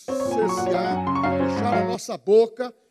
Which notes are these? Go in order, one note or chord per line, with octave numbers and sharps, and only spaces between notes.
C4 C#5
C#5
A#2
G#5
F#3 A#5
C#6
A#2 F#5
C#5
F#3 F5
F#5
F#2
G#5
C#3 C6
C#6
F#2 F5
C#5
C#4 C5
G#2
F#3 F5